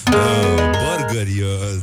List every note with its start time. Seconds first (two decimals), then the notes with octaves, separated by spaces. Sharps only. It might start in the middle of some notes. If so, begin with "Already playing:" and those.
0.07 B3
0.12 G#3 A#3
0.43 B3
0.58 G#3
0.74 A#4